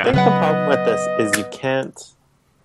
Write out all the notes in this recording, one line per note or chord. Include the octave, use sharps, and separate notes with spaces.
C#3 F#3 B3 B4 D#5 F#5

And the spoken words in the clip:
I think the problem with this is you can't